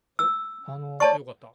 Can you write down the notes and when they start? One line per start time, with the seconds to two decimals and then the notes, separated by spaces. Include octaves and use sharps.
0.19 E6
1.00 C#5 D5 A5 C#6